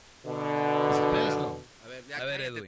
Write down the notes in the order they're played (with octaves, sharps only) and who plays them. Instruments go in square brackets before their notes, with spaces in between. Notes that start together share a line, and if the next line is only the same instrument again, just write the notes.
[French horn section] B2 D3